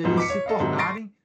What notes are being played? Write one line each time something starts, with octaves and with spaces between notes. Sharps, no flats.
F2 G#2 B2 F3
D6 B6 C#7
C#5
A4 D#5 F5
G#2 C3 D#3 F#3
C6 C#6 A6 A#6 C7 D7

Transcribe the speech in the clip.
aí se tornarem